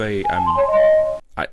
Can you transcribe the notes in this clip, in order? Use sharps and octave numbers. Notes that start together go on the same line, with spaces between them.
G#5
A5
C6
C#5
D#5